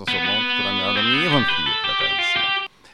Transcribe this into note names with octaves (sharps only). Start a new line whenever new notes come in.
B3
B3
C4
B3
G4
B4
A4
G4
G4
F4
G4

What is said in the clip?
osobą, która miała do mnie niewątpliwie pretensje.